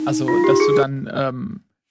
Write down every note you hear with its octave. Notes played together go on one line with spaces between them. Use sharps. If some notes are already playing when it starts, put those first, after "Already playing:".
Already playing: D#4
F4
G4
G#4